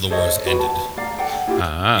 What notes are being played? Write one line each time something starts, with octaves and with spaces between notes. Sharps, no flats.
A4 C5 C#5 D#5
F#4 B4 B5
A5
D5 F5 A#5
A4 D5 F#5 G5
E4 F4 G4 F5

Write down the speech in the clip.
the wars ended. ah,